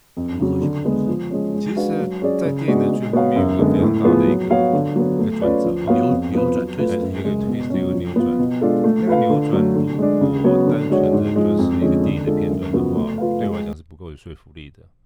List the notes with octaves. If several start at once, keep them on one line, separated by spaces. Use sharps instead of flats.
F2
C#3 F#3
D3
G#3 B3
F3
G#3 C#4
G#3
D4 F#4 B4 F5
F#3
C#4 G#4 D5
C#3
G#3 B3 D4 F#4
G#3
B3 F#4 C#5 F5
F#2
D3 G#3 B3
A2
F3 B3 F4 G#4
F#3
B3 F#4 C#5 F5
D3
F#3 B3
A3
C#4 F4 B4 D5
F3
B3 F#4 C#5 F5
F2
F3 B3 F4 B4
F#3
A3 F4 B4
F#2
C#3 G#3
B2
F#3 C#4
F3
B3 F4
B2
G#3 D4 F4 A4
A3
F4 B4 F5
D3
F#3 A3
D3
G#3 D4
C#3
F#3 B3 F#4 C#5
D3
G#3 D4 F#4 C#5
G#2
F3 G#3
F2
D3 F3 G#3 C#4
D3
G#3 D4 F4 A4
F#2
C#3 F3 B3 F#4
A3
F4 B4 F5
G#3